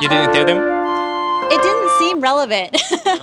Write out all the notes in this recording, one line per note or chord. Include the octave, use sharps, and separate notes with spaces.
F4
D4 G5
A4
C5
D5
F5
C6
C5
D5
C5
D6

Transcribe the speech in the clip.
you didn't tell them? It didn't seem relevant.